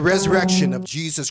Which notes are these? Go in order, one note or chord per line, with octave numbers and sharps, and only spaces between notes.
G3
F#3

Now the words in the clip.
resurrection of Jesus